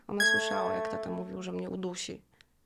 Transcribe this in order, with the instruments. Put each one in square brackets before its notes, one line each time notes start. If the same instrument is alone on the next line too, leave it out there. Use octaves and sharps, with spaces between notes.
[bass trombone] A3 [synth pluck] G#6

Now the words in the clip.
Ona słyszała, jak tata mówił, że mnie udusi.